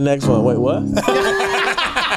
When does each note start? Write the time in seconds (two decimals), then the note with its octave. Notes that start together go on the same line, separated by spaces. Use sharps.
0.22 C#2 G#2
1.08 G4